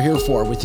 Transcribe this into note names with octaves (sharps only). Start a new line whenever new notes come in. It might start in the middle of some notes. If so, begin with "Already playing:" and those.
Already playing: F#5
G#4